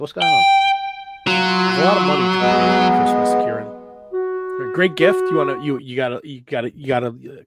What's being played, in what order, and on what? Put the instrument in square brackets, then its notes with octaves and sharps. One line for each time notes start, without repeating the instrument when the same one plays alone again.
[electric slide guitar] G5
[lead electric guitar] F#3 [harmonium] F4
[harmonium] G#3 B3
[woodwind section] F#4
F#4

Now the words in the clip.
What's going on? There's a lot of money to be made on Christmas, Ciaran. A great gift. You want to you you got to you got to you got a, a uh,